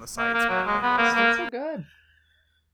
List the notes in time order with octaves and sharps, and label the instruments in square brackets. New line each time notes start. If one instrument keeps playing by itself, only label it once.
[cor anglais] A#3
A#3
F#3
G#3
B3
A#3
A#3